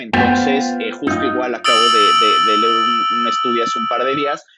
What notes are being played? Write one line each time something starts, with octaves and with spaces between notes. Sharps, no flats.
B3 F4 B4 C5 G5
D#4 F4
D#6 E6 A6 D7 F7 F#7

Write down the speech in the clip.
Entonces, eh, justo igual acabo de, leer un, estudio hace un par de días.